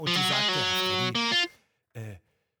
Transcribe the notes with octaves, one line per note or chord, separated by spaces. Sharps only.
F3
F#3
G#3
F#3
A#3
F4